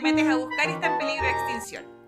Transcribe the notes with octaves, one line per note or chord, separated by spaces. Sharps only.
D#4
B5
D#3 E3
B3 E4 F#4 D#5 A5
C#4 D#5
C2 B2 G4 G#5 A#5